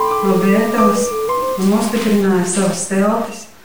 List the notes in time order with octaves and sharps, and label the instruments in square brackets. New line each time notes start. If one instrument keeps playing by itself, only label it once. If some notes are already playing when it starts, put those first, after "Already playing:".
Already playing: [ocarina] A4 [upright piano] G5 B5 C6 D6
[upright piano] D6
[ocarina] B4 [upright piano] D6
[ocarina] B4
A4
[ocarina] B4 [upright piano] C6
[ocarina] C5